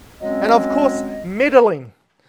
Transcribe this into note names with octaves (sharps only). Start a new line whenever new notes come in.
F#3 G#3 C4 C#4 D#5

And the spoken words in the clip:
And of course, meddling.